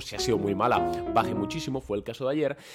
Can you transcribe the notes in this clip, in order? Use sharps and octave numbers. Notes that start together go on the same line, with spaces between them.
F#4
E3 G#3
E4
E2 F4
E4
B2 F#3
D#4